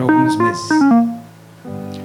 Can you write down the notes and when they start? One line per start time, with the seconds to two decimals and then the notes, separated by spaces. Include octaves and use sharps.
0.09 D#4
0.40 F4
0.70 D#4
0.81 C#4
0.91 A#3